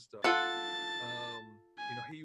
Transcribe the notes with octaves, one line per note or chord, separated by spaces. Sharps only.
F4 A4 F#5 A5 A6
G#5